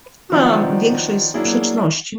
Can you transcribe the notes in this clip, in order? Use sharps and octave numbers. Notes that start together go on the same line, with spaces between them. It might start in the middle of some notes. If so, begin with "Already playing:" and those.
D#3 F3 F#3 B3 D4
F#3 A#3 D4 E4 G#4